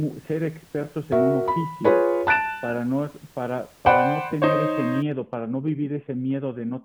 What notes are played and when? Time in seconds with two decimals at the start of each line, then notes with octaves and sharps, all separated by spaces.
1.12 F#4 A#4 E5
1.48 B5
1.84 F4 G#4 B4 C#5
2.27 A5 F#6 A6 D7 E7
3.86 C5 D5 F#5 G5 B5
4.42 D#4 C5 C#5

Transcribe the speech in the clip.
ser expertos en un oficio para no, para, para no tener ese miedo, para no vivir ese miedo de no